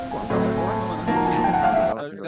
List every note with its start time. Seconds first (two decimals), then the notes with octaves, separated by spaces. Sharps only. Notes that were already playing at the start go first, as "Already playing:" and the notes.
Already playing: C4 F5
0.11 G#5
0.30 A2 F#3 A3 C4
0.58 G#5
0.68 A5
1.06 F3 A#3 D#4 F#4 A5
1.16 A#5
1.26 G#5
1.35 A5
1.44 G5
1.53 F#5
1.63 F5
1.73 E5